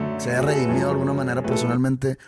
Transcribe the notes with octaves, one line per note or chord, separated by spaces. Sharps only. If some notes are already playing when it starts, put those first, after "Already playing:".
Already playing: F#2 D3 F#3 A3
F#4
G#4
A4
B4
F#2 F3 G#3 C#5
A2 F3 A3 B4
A4
B4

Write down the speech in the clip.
se haya redimido de alguna manera personalmente.